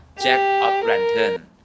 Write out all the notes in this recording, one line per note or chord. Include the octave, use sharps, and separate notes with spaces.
G4
A#4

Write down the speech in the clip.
Jack of lantern